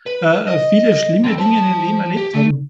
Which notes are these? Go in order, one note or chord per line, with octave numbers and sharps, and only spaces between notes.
B4
D#5
D3 C4
C5 A5
G4
A3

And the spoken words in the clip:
äh, viele schlimme Dinge in ihrem Leben erlebt haben.